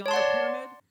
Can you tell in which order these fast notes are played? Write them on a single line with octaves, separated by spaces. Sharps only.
C#5 A5 C6 F#5 D5